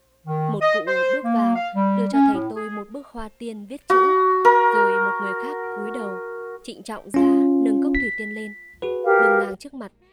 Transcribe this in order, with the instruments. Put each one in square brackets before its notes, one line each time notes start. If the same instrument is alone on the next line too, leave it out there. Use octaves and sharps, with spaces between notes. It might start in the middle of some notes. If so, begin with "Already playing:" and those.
[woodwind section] D#3
D#5
C5
A#3
F5
G3
C#4
A2
G#4
[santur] F#4
A#4
[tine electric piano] C#4 F4
B6
F#4 G#4 B4
[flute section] G4 A#4 F5